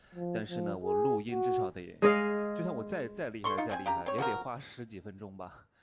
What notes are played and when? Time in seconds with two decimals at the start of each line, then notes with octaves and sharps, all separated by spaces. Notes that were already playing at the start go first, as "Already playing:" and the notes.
0.15 F3
0.50 F3
0.84 G#4
1.30 F#4
2.02 G#3 G#4 D#5 F5
3.44 A4 C6 C#6
3.58 D#4 F4
3.69 A3 C4 G#5
3.86 C#3 G4 A#5
4.06 C4 C#5
4.18 F3 F#4 G#4 A#4